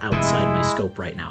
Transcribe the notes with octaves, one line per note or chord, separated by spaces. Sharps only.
F1 G2 C3 G#3 E4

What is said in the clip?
outside my scope right now.